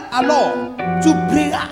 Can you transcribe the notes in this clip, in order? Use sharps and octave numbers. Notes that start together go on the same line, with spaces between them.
B3 C4 F4 B4 G#5 F#6
F#2 F3 F#4 G4 D5 F#5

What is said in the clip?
alors. Tu brilleras